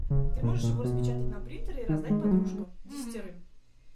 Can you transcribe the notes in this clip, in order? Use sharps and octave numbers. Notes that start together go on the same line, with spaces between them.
C#3
A#2
A#2
B2
D#3
G#3
G#3
F#3